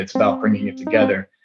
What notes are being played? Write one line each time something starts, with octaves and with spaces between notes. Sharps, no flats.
C4
D#4
D4
C4